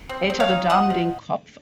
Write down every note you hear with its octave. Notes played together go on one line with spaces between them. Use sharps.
C4
C4
C#5 F5
D#4
F3 D#5 F#5
F3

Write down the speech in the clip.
ältere Dame den Kopf.